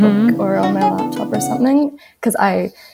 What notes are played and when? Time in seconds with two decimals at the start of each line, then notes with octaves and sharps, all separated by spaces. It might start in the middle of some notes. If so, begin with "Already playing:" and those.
Already playing: C#3 B3 D4
0.28 E3
0.63 D4 F#4
0.81 G#4
0.98 B3 A4
1.16 B4
1.34 C#3 F#5